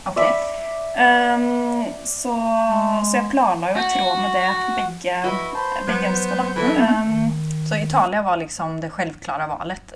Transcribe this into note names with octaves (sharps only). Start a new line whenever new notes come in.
D5 E5 B5
G#3
F#4
E4 F#4 B4 D#5
C5 A5 B5
F#3 B3
E3 E4 A4 B4
D#3